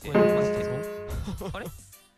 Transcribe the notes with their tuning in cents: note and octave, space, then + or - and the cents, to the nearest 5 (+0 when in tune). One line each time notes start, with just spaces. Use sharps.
F3 +45 G#3 +0